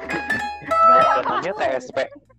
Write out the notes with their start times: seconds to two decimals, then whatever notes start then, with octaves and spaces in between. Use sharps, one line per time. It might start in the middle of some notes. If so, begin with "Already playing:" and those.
Already playing: C#4 E4 G4
0.10 G#5
0.30 A5
0.39 G#5
0.71 E5
1.01 D#5